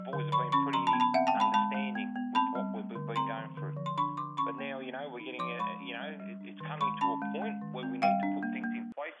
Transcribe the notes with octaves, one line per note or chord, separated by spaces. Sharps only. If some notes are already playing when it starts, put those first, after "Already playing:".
Already playing: F#3
D3
F3 B5 C#6
C#4 B5 C#6
F#3 A#5 C6
A5 B5
B3
A5 B5
C4 E5 F#5
G5 A5
G#3
A5 B5
G#3 A5 B5
G#3
B3
B3
C4 A5 B5
G3
A3
D3
C4 A#5 C6
E3
D3
F3
C6
D4 B5 C#6
D3 C6 D6
C#4 B5 C#6
A#3
C4
E3
D#4
F3 C6 D6
G#3 B5 C#6
C#4
G3
G3
D4
D#3
G#3 B5 C#6
C#4 A5 B5
G#3
G#3
D#3
C4
G3 F5 G5
D4
A#3
A#3